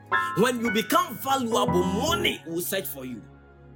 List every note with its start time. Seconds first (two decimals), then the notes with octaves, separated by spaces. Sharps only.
0.12 C6 E6 F6 G#6 A6
0.65 F#6 C#7
1.52 B3
1.68 F2 B5
2.07 E1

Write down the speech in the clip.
When you become valuable, money will search for you.